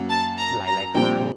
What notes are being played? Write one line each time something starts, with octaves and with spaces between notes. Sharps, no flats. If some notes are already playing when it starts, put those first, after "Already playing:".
Already playing: F#2 F#3 A#3 F#4
A5
A#5
A#5
A#1 A#2 G3 C4 G5